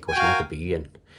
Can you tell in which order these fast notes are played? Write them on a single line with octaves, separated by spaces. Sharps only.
G#5 G5 F#4 F5 A#4